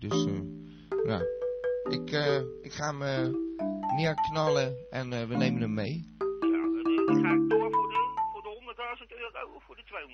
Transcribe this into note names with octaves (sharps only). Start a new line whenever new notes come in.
E3 A3 D4 G4
G4
A4
B4
B4
B4
E3 B3 D4 G4
A4
G4
E4
G4
E4
G3 D4 E5
A5
G5
A5
B4
E3 A3 D4
G4
E4
E4
E4
G4
D3 A3 D4 E4
E4
A4
B5
B5
A5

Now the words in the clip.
Dus, ja. Ik, ik ga hem neerknallen en we nemen hem mee. Ja, en, dan ga ik door voor de, voor de 100.000 euro of voor de